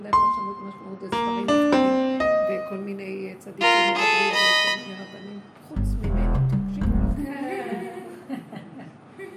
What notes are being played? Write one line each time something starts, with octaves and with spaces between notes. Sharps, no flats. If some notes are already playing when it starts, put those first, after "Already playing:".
C6
A#3
D4
C4
D#5
F4 A#4
G#4 A4
D#5 B5
G1
E1
C3
G3
D1 G#1